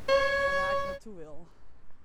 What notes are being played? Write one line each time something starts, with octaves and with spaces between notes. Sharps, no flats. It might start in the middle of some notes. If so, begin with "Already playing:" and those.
C#5